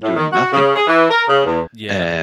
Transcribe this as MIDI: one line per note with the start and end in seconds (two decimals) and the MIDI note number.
0.02 0.16 45
0.16 0.26 51
0.32 0.48 66
0.52 0.73 49
0.76 0.86 68
0.87 1.05 52
1.10 1.23 70
1.28 1.40 49
1.45 1.59 40